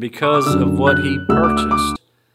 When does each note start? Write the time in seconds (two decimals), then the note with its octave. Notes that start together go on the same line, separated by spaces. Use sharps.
0.23 C#6
0.34 D6
0.46 F#2 D3 E6
0.87 F#6
1.29 D2 D3 E6
1.44 D6
1.57 E6
1.71 D6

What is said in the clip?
because of what he purchased,